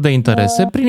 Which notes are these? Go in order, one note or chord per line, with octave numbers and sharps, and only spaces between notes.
A#3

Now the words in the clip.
de interese prin